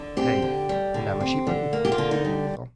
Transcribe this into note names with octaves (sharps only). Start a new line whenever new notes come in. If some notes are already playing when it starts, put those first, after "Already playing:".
Already playing: D3
C4 G4
D3
G3
D3
C4
D3
A#3
G4
F4
D3
D#4
G3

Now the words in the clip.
hey, wir nehmen Scheiben auf.